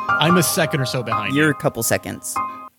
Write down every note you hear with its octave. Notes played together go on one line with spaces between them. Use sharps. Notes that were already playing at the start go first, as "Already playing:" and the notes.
Already playing: C6 D#6
D6 F6
D6 F6
C6 D#6
C6 D#6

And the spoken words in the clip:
I'm a second or so behind You're you. a couple seconds.